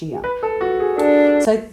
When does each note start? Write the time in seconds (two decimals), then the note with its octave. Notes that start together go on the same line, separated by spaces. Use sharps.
0.24 B4
0.43 A4
0.61 F#4
0.80 G#4
0.98 D4 A4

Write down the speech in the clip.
year. So